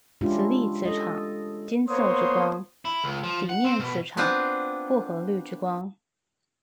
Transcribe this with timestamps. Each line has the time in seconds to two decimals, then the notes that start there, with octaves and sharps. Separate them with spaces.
0.21 G#3 C#4 D4 E4 F4 G4
0.85 A4 D#5
1.88 A#3 B3 C5 C#5 C6 D#6
2.85 E4
3.04 C#2
3.23 F3
3.49 F#5
3.65 C4
3.80 B2
4.17 B3 C4 D4 F4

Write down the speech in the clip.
磁力磁场，金色之光；底面磁场，薄荷绿之光。